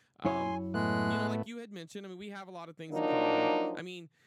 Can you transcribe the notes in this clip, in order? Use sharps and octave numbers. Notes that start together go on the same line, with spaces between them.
F#2 E4 C#5 G#5 C6
A2 G#3 A3 B3 F#6
F3 F#3 A#3 D4 D#4